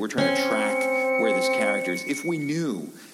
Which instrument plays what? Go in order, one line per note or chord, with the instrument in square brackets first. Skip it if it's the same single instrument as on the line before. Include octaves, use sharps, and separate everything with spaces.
[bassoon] C4 [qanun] C#4 C6 [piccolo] C#7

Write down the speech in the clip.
We're trying to track where this character is. If we knew,